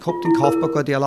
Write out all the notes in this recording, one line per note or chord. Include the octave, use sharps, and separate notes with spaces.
F4
E4
A#4